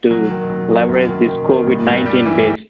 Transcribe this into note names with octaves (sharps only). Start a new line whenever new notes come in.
F#3
D#3
F#3
F#3
F#2
D#3
D#3
D#3
G2
G2
G3
E3